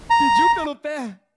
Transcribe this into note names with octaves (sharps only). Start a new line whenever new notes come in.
A#5